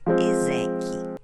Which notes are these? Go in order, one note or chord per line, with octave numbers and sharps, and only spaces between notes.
F3 G#3 C4